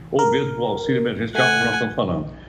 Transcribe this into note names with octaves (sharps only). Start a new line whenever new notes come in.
A#4
A3 F#5 G#5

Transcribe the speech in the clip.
ou mesmo para o auxílio emergencial, como nós estamos falando.